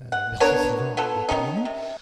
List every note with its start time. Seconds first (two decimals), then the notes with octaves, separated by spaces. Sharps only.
0.12 F#5
0.40 B3 D4 A#4 C#5
0.97 B3 F4 A4
1.29 D#3 C4 C#4 D#4
1.65 C3